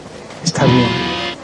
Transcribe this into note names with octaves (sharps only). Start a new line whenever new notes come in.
E2 F#3 F4 B4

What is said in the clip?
está bien.